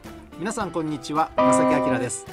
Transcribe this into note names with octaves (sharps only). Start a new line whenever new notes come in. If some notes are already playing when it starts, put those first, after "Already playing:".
C4 D#5 B5 D6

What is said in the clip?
皆さんこんにちは正木明です。